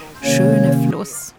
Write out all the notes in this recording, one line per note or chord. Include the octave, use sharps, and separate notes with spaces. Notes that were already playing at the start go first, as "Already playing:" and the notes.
C3 D#3 A#3 C#4 C#5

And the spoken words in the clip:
schöne Fluss.